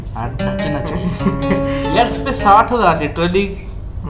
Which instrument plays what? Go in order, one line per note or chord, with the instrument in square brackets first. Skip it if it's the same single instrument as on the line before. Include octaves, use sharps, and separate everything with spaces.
[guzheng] G3
G#3
C#3
C#4
A4
G#3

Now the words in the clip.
نچ نچ یار اس پہ ساٹھ ہزار لٹرلی